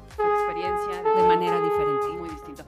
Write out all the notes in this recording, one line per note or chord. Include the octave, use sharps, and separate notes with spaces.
G#4
G#4
A4
G#4